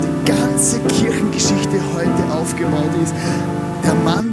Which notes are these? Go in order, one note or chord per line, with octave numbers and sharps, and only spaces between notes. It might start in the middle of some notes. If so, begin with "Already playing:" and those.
Already playing: E2 D3 G3 C4 F4
D2 C3 G3 D4
G2 E3 A3 C4 G4
D2 D3 G3 D4 G4
F2 C3 F3 A#3 E4
G1 G2 E3
G1 G2 F3
G1 F2 E3 A3 C4